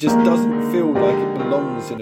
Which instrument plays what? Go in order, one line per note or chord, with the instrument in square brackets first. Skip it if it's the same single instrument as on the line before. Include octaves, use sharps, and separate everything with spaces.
[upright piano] D#3 G#3 D4 G4 [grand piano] A#3
[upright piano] D3 G#3 D#4
[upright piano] D3 G#3 D#4 A#4 D5 [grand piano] G4
[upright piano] D#3 G3 C4 F4